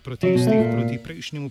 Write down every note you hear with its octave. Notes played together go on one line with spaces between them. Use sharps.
F#3
B2
A3
A#2